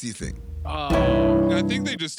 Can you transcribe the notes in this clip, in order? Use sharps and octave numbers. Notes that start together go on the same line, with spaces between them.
A1 D#2
C2 G2 E3 A#3 D#4 E4 C#5